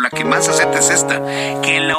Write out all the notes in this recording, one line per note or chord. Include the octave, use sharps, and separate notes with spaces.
D#3 D#4
G#4 C#5
G#4 C#5
A#4 D#5
C#3 C#5 F#5
A#4 D#5
G#5
C#5 F#5
C#5 F#5
D#5 G#5
C#5 F#5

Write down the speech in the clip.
la que más acepta es esta, que en la